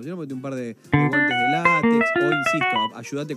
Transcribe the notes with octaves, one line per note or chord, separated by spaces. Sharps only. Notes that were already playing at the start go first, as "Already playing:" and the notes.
D3
D4
F#5
C5
A#3
E5
F4
F5
E5
F#4
B5